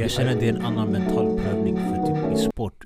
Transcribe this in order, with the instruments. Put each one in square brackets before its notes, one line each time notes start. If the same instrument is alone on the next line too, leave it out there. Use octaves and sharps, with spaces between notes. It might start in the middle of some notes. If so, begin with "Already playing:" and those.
[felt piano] B2
A3 D#4 G#4
F#3
A3 D#4
F#3
A3 D#4 F#4 A4
F#3
A3 E4
F#3
B3 D#4 F#4
D#3
A3 C#4 F#4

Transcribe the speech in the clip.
jag känner det är en annan mental prövning för typ i sport,